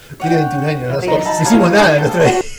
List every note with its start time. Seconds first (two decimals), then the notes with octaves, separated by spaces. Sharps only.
0.20 C#5 F#5 G5
1.08 D#4
1.25 D#4 E5 A5 B5
1.45 C#5 F5 G#5 D#6
1.98 A4 C5 G5
2.25 F#4 C#5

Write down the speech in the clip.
Tiene 21 años, no hicimos nada en nuestra vida.